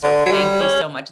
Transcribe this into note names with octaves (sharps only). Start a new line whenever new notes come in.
D3
F#3
G3
C#4